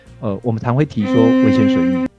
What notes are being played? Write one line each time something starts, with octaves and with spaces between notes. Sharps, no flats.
C4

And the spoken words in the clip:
呃，我们常会提说危险水域，